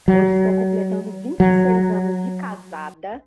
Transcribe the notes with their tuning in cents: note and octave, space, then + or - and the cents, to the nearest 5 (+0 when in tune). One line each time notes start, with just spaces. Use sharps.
F#3 +35
F#3 -5